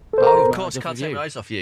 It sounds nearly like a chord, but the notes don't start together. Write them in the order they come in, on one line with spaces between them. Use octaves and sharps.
A4 C5 A#4 A#5